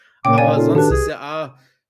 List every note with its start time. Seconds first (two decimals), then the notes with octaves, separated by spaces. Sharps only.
0.25 A#2 C#3 G5 D6
0.38 A#3 C#5 D5 G#5
0.57 C#4 D#4 F4 A4
0.75 D#3 D4 F#4 G4 A4 B4
0.90 C2 G#4